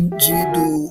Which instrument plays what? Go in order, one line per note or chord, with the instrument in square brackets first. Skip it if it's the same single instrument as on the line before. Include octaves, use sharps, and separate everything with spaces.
[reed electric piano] G4 [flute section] E5
[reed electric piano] G#4
[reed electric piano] G4 [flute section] G#5
[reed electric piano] F#4
[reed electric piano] F4 [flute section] A#4